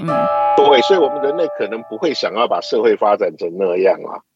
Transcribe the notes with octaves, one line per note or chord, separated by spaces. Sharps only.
D5 E5 G5 G#5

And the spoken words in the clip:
嗯，对，所以我们人类可能不会想要把社会发展成那样啊。